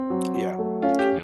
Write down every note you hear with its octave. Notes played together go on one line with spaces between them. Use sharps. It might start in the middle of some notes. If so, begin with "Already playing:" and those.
Already playing: C4
F#3
F#3
A3
C#4 F4
G4